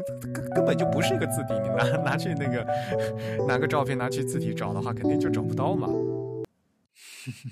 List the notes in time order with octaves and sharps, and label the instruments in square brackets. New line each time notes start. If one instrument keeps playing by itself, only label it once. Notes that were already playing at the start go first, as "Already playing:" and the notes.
Already playing: [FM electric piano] C#5
B2
B2
B2
F#5
E3 C#5 E5
E3
D5 F#5
A2
B2 E5 G5
B2
B2
B2 C#5 E5
B2 E5
B4 D5
B2
E3 D5 F#5
E3
A2
B2 D5 F#5
B2
D5 F#5
B2
A2 A4 C#5
A2
A2
B2 G4 B4
B2
B2
B2
B2
B2
E3
E3
A2
B2
B2
D4 F#4
B2
A2
E3
E3
B2
E4 G4
B2 A4